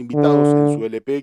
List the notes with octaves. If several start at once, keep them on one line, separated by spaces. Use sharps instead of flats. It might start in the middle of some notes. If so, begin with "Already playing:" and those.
D3